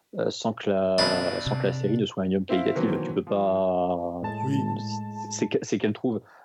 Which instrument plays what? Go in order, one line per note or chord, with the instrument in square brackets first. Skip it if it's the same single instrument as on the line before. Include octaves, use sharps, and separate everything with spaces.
[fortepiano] G#1 B2 B5 [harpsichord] D4
[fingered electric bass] C3
[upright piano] C4 E4 E5 F5
B2 D#3 E3 F#3 A#3 C4
F3
[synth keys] A2 G#3 A5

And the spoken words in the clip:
sans, que la, sans que la série ne soit un minimum qualitative. Tu peux pas. Oui. C'est qu'elle trouve